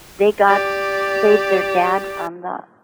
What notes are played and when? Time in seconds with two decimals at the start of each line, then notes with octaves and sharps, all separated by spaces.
0.47 G4 D5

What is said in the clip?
they got saved their dad from the